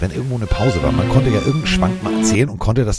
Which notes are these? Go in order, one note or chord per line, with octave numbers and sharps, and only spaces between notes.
C5 F5
A#2 C4
D6
F#3
A3 E4